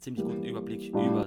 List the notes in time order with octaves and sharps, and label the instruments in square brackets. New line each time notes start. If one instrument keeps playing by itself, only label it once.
[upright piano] E3 G3 A#3
A2 G3 D4 F4